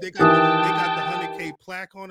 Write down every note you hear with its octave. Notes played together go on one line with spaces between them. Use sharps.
D#3 E3 G4 G5 A5 D#6 F#6 A6